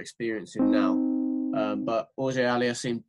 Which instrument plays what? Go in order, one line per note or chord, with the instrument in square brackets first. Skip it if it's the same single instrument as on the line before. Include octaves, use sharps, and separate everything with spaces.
[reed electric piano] C4 D#4